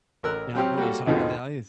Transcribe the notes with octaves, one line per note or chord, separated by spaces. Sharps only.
A1 A#4 E6 F#6
F#3 C4 C#4 G4 F6
G3 A#3 F#4 A4
D#2 G#2 B2 D3 D#3 F3